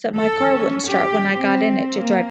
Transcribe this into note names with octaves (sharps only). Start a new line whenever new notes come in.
A4
C#4
G4
C4
A#3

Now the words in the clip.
that my car wouldn't start when I got in it to drive